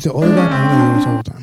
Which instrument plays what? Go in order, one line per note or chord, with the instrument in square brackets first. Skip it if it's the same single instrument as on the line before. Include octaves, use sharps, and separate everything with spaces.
[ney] G#3 [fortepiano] D4
[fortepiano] C#4
C4
[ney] D4
C#4
D4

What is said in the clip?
said all the time. I know you hear it all the time.